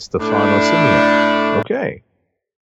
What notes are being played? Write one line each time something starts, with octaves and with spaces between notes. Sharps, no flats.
A2 A3 D4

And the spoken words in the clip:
Stefano Simeone. Okay.